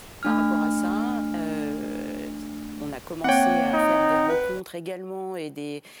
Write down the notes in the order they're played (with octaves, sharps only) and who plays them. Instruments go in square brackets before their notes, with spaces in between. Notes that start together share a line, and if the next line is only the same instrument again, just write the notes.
[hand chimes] A3 D4 F6
[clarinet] A#3 [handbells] C4 C#5 [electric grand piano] F#5 G5
[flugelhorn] D#4
[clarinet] B4